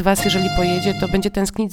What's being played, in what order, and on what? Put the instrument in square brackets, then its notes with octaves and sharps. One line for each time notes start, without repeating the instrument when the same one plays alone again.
[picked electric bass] G#2 D3 D#3 [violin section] F5